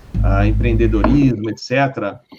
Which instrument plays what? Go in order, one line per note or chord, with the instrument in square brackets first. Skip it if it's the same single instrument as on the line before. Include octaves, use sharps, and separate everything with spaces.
[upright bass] G#1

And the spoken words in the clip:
uh, empreendedorismo, etc.,